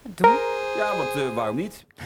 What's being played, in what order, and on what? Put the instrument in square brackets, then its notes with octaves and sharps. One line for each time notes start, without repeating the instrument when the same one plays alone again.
[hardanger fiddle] G#4 C5 [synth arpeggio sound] A#4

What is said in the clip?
Doen. Ja, want waarom niet?